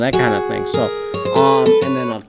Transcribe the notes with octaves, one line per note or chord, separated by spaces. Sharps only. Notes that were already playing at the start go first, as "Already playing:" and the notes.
F#4 G#4
G#4 A#4
C#5
C5
A4 B4
A4 B4
B4 C#5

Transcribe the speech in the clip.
that kind of thing. So, um, and then uh,